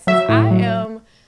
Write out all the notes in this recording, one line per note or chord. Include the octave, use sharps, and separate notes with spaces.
F#3 E5
A2
F#3